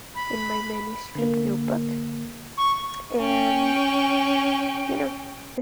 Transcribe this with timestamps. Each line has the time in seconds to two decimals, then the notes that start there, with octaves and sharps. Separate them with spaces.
0.15 B5
1.15 D3 A#3
2.57 C#6
3.19 C#4 G5